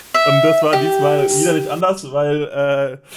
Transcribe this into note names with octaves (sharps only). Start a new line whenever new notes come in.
E5
G4